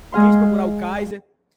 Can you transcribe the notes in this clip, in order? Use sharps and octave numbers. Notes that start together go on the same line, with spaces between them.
G#3 G#4 F5 C6